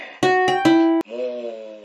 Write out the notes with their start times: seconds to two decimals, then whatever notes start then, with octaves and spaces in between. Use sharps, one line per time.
0.23 F#4
0.48 G5
0.65 E4